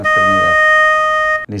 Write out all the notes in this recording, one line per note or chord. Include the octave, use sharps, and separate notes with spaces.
D#5